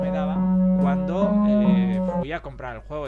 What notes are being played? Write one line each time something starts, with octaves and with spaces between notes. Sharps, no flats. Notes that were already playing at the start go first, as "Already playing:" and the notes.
Already playing: F#3
F#3
F#3
G#3
F#3
F3